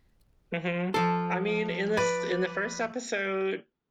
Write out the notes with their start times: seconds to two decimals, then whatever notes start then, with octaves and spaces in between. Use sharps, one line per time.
0.94 F3 A4 C6
1.97 B4 D5